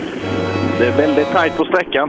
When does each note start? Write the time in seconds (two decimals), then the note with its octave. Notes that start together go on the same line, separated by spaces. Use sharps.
0.21 G2 F#3 C#4 F#4 A#4 E5
0.93 F3 E4 C#5